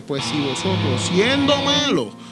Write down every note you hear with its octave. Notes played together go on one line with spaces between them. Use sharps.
F2 A#2 E3
G#2 F3
C#4